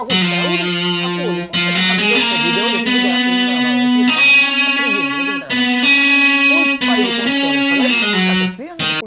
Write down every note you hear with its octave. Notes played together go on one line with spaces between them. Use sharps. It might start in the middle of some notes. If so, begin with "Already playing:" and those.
F#3
F3
F3
F#3
G#3
B3
A#3
B3
D#4
C#4
B3
C#4
B3
A#3
C#4
B3
A#3
G#3
F#3
D#3